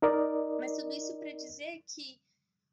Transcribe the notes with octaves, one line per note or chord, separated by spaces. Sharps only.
D#4 A#4 D5 D#5